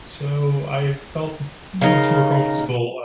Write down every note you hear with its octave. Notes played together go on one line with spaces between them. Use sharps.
C#3 D#4 A#4